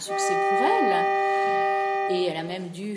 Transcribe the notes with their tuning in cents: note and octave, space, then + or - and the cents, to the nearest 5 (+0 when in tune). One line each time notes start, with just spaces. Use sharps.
G4 +0 D#5 -25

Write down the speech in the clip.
succès pour elle, et elle a même dû